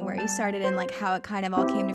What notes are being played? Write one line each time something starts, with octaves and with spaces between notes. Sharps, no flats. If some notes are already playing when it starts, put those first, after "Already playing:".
Already playing: G3 B3
A5
C5
C4 E4 G4